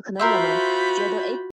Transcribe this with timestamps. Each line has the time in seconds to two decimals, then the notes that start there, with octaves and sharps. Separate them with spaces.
0.19 F4 F#4 A#4 C5 E5 B5 G6